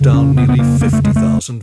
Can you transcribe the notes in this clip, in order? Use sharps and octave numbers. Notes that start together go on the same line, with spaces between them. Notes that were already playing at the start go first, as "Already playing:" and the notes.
Already playing: F2 C#3
C#4
B3
B3
A#3
A#3
A3
G#3
A3